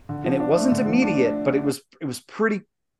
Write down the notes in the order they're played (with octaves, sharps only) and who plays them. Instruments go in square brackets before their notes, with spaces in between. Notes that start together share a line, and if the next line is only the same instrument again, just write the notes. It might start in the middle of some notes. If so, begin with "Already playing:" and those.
[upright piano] D3
F3
D4
A3
D3
F3
D4